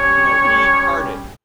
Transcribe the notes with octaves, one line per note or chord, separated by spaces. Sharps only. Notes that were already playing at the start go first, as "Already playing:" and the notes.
Already playing: G3 C#4 G4 C#5